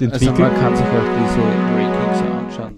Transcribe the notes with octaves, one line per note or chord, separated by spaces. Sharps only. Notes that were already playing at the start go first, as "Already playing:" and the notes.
F#3 G#3 B3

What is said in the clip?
entwickelt. Also man kann sich auch diese Rankings ja anschauen.